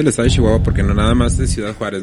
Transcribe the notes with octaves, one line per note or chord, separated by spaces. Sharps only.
D1 A1 F2 C3